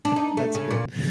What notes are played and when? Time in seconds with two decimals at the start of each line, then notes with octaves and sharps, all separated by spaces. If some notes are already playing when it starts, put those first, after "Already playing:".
0.05 D4
0.16 D#4
0.37 A3
0.55 C#3
0.71 A#2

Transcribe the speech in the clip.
that's good.